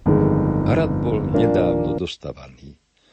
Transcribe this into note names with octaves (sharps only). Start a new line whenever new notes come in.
G1 F2 D#3 G#3
A#2 F3 A#3 D4